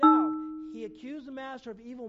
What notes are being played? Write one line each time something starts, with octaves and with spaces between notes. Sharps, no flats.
D#4 E6